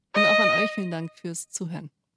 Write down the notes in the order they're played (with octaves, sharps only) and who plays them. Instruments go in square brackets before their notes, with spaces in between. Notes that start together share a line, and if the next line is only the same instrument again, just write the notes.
[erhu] D#5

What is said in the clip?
Und auch an euch vielen Dank fürs Zuhören.